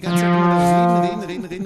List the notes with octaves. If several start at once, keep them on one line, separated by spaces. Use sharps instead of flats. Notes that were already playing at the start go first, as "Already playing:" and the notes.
F3